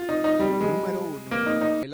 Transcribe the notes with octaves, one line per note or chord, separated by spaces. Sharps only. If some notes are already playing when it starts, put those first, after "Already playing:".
Already playing: F4
D#4
D#4
G3
G3
G#3
A#3
D#4
D#4